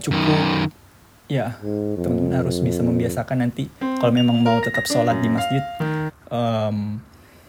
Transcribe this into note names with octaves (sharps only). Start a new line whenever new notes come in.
F#2 D#3
G#2
F2
C4
F7
A#4
A#6
A#6
D4
F#2
F5
D#3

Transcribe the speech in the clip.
cukup ya teman-teman harus bisa membiasakan nanti kalau memang mau tetap sholat di masjid um,